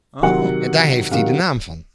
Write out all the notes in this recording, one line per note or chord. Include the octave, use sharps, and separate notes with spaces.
C3 D#3 F#3 F#5
C3 D#3 F#3 F5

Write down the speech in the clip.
Oh. En daar heeft hij de naam van.